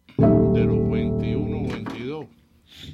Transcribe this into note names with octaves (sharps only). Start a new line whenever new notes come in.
D#1 B1 A3 D#4 E5